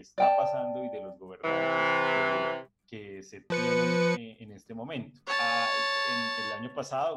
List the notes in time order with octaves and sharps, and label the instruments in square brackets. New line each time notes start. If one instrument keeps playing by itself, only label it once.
[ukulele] D5 G5 A5
[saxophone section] C3 E3
[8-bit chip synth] F3 B4 C#7
[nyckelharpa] C#5 A5